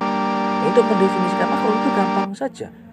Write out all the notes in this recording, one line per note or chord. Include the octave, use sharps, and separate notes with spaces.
G3 A#3 D4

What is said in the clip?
Untuk mendefinisikan makruh itu gampang saja.